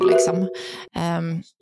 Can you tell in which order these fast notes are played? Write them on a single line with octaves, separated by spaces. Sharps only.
F#4 G4 A#4 E5 B4